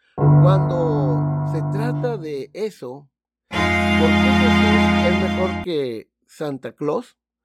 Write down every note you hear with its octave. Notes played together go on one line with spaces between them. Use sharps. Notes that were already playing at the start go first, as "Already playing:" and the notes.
G1 D2
F2 G#2 G#3 D#4 F5 C6